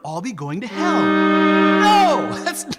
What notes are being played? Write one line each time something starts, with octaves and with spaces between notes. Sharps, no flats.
G3 D#4